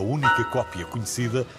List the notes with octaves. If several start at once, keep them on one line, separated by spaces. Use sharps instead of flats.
A#5 E6 F#6